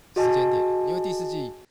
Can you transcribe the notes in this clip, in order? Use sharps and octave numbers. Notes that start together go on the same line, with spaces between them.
F#4 G#4 D#5 G#5 A5